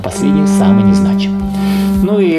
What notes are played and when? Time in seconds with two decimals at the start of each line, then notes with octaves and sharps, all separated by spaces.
0.12 G3
1.50 G3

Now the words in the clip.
последнее самое незначимое. Ну и